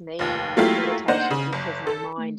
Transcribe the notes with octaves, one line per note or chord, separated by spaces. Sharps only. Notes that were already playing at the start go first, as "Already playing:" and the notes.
F1 D#2
F#3 A3 A#3 E4 F4 G4
A#3 D4 D#4 C5 F#5
C#3
F#1
A4